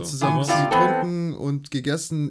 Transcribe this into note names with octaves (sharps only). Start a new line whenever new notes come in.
E3 G#5
A2 C3 F4 D5
E3 B3 C4 A4